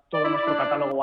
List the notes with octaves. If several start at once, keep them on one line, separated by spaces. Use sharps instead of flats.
D5
E4
D5
D4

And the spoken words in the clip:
todo nuestro catálogo